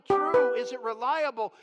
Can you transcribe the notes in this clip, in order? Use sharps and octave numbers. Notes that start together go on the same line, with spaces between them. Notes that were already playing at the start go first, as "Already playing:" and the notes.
G4
B4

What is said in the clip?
true? Is it reliable?